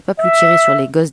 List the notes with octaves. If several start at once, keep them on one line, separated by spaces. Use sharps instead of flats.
E5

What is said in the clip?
pas plus tiré sur les gosses